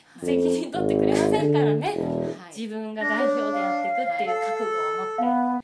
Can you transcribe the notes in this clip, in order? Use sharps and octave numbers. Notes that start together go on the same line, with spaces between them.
F2
G#1
D3
E1
D4 A#6
C#5
F5
A4
B3 F5